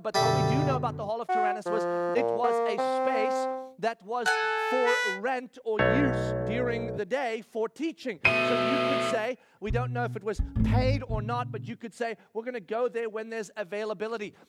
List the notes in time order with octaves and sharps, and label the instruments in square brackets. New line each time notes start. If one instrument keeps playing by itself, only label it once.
[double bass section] F#2 B2 D3 [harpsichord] G3 A4 E5
[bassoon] F#4
F3
A#2
A#3
C4
[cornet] A4 [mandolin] F#5 G#5
[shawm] B4
[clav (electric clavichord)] B1 A3 C#5
[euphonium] B2 [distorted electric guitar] F3 A3 [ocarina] E5 [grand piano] D#7
[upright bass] B2
C#4
G#1 A2
A#2 C#3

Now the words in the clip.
But what we do know about the Hall of Tyrannus was it was a space that was for rent or use during the day for teaching. So you could say, we don't know if it was paid or not, but you could say, we're going to go there when there's availability.